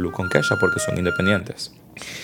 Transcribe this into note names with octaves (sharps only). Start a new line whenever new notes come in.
G4
F6
D#5
F6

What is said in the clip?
Luke con Kesha, porque son independientes.